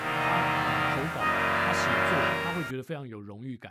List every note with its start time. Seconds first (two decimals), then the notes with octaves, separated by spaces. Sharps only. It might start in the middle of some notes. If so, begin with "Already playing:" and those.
Already playing: E2 C3 D#3 G3 A#3
0.18 D#5
0.52 D5
1.19 F#2 C#3 E3 G3 A#3 D#5
1.53 D5
1.87 C5
2.20 A#4